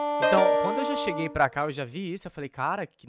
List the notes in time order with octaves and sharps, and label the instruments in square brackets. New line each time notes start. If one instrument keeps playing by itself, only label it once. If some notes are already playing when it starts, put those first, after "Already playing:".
Already playing: [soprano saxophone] D4
[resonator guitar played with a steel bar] C5 D#5
A#4 D5